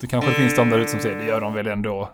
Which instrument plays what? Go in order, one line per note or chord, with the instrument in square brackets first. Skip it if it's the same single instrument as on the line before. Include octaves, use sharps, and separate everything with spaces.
[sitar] D3